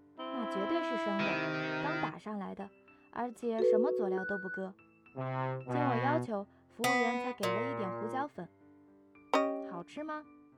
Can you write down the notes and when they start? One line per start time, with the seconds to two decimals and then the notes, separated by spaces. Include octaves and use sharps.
0.19 C4 E4
1.20 C3 D#3
3.59 F#4 A4 B4
4.18 F#6
5.17 C3
5.67 B2
6.84 B3
7.43 A#2
9.33 C#4 G4 D#5